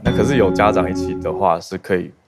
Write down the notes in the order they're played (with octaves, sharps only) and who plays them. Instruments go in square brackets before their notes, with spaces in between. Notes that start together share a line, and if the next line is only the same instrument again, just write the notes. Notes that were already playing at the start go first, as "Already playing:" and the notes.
[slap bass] E1 F2 G3 [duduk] C#4 [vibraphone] F#4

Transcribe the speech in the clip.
那可是有家长一起的话，是可以